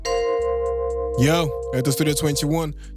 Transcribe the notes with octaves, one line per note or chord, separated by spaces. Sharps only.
A#4 C5 F5 C6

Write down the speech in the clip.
Йоу, это Studio 21.